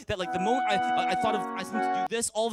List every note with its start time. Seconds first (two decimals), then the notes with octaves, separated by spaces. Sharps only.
0.22 B3 E4 F#5
0.72 B3 E4
1.21 A#3 C#4 F#4
1.71 A#3 C#4 F#4 F#5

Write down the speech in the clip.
That like the moment I, I thought of I need to do this, all of